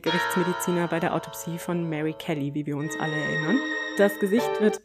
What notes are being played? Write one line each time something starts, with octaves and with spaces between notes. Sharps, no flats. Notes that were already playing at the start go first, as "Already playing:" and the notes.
A2 A#4
D#4 A4 C5 A#6
G4 A4 D5 G5 A5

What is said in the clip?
Gerichtsmediziner bei der Autopsie von Mary Kelly, wie wir uns alle erinnern. Das Gesicht wird